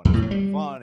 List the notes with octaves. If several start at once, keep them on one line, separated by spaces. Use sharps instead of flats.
F2
A2
F#3
G3